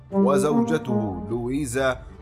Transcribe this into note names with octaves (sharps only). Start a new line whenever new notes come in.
G3
A#3
G#3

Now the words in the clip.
وزوجته لويزا